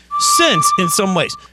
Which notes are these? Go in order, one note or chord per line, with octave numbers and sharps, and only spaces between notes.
D6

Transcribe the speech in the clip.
sense in some ways.